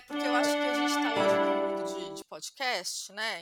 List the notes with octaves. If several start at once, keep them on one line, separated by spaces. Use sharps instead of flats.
D4 F#5
G3 E4